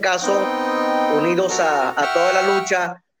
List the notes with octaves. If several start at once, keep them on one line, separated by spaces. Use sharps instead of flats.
B3 C4 D#4 D#5 G5
F#4 A4 A#4 A#5 F6
E5 F#5 G5 C#6 F6